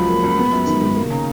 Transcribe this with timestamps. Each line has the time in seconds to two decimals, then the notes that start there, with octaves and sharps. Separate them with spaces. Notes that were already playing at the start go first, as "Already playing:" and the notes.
Already playing: C#2 F3 F#3 B5
0.09 A#3
0.24 C#2
0.38 B3
0.52 F#2
0.67 D#3
0.81 D#3
0.96 A#3
1.10 C#3 A#5